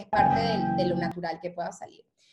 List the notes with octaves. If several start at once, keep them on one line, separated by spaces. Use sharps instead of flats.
G#5
F#1 G5
E3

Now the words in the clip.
es parte de, lo natural que pueda salir.